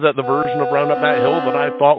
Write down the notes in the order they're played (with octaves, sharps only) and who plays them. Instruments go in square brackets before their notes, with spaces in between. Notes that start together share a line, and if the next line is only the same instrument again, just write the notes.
[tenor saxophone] B3
[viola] C4 D4 [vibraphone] B4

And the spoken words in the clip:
that the version of Round Up That Hill that I thought